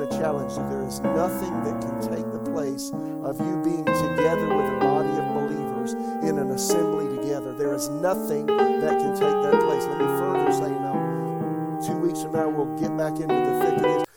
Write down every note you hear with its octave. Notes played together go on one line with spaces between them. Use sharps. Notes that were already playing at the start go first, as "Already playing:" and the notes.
Already playing: B3 C#5
C#2
C#2
C2 C#5
A#2
A3
C#4
D#3
D#3
E2 C5
B4
G#3
G4
C#3 G4
A3
A#3
G3
D#4 G#4
D#4
D4
A3
G#4
A#3 G4
G4
G3
G#4
F3 A#4
C#3 G#4
F#4
C#3 G4
E3
D#3
D#3
D#3
D#3
B3 F#4
G4
D#3
B4